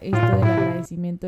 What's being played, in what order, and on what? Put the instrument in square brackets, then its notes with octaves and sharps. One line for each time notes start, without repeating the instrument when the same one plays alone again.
[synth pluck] A2 [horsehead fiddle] F4
[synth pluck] A#2
G2
[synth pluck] A2 [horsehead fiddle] E4
[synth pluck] C3